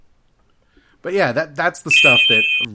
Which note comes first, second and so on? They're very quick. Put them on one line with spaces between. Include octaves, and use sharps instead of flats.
E7 D#7 G7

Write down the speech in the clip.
But yeah, that that's the stuff that